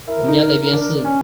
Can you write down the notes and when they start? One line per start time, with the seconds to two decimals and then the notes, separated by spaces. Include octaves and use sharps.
0.07 E4 A#4
0.28 D#4
0.72 D4
1.05 C#4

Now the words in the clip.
我们家那边是